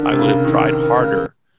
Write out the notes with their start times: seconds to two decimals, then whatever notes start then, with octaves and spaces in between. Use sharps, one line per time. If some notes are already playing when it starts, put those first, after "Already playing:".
Already playing: D3 A#4
0.11 C3
0.18 C#3
0.45 D#3
0.97 C#3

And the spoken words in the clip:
I would have tried harder